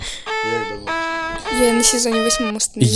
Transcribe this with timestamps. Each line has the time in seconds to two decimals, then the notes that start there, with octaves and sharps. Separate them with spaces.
0.26 A4
0.87 E4
1.45 A4
2.11 D#5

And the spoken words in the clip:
Я их давно посмотрел. Я на сезоне восьмом остановилась.